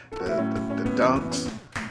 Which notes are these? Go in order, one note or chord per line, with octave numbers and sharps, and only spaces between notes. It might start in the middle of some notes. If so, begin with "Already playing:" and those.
A4
F#4
E4
A2 F#3 C#4
C#4
B3
F#2 E3 C#4
B3
C#4